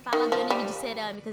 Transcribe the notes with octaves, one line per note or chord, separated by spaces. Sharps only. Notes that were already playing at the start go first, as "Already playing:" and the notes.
D#3
F3
G3